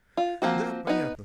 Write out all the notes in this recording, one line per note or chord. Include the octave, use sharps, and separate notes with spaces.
F4
F3 A#3 C4 F#4
B3 D#4